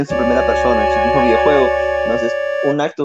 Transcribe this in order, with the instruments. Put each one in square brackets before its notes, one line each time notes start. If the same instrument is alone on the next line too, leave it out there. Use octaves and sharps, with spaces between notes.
[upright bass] C#2 F4 [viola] F#4 G#5 [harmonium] C#5 D5